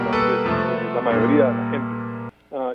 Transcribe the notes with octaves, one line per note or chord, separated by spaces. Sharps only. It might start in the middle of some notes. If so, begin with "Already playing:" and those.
Already playing: B2 G3 A#3 A#4
A4 B4
C3 F3 A3
A#2 G3 A#3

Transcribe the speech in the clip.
la, de, eh, la mayoría de la gente. Ah,